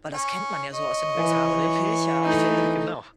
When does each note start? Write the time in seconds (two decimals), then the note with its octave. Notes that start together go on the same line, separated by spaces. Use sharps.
0.14 C#4
0.74 C#5 D#5
1.18 E3
2.24 A3 D#4